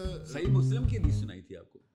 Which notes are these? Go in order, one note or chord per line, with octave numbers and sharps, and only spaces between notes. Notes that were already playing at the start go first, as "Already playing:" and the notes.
D#3
C3
G#2
G#2